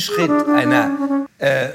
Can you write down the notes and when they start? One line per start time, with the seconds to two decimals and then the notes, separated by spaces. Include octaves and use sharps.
0.09 G#4
0.21 E4
0.27 D4
0.45 D4
0.63 D4
0.82 C#4
0.98 C#4
1.09 C#4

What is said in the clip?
Schritt einer äh,